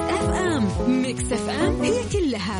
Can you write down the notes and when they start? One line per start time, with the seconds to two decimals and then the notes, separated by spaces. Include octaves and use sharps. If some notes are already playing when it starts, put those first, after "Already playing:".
Already playing: E4 G#4
0.19 F3 G#3
0.47 A2
0.76 F3 G#3
1.04 B2
1.32 G#3
1.60 B2 D4 F4
1.79 B3 D4
1.89 G#3